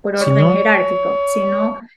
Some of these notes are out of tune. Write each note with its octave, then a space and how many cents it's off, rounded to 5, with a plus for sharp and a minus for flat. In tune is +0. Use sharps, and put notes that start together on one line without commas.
C#5 +25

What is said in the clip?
por orden jerárquico, sino